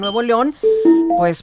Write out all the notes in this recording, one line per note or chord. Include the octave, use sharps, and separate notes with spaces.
G7
A4
E4
F5